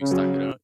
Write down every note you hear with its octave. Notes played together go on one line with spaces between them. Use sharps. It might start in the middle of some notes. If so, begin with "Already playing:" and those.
Already playing: C#3
F#3